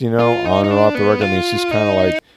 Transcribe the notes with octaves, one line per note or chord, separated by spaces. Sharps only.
F4
D#4
D#4
D4
B3
F4
D#4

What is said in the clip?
You know, on or off the record. I mean, it's just kind of like